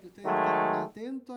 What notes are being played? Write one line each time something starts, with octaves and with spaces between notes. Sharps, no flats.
D#3 F#3 G#3 A3